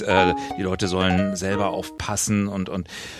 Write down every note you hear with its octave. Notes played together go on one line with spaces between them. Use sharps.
A#5
C#4 G#4 G#5
F#5
F#5
C#5
F#5
D#5
D#4 A#4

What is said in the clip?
Äh, die Leute sollen selber aufpassen und, und